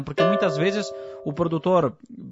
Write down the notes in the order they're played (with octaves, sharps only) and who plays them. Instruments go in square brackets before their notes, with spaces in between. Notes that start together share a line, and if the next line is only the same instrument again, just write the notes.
[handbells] G4 C#5 D#5 E5 D6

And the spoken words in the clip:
Porque muitas vezes o produtor